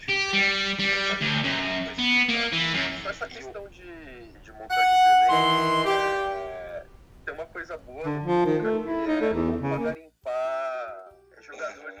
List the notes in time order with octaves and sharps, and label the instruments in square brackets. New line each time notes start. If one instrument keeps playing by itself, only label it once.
[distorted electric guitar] G4
G3
G3
D2
F#2
B3
A#3
E3
F#2
[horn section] F#5
D#3 E3 C6
G4
[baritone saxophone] D3
F3
D#3
A3
E4
D#4
A3
E2
C#3
A#3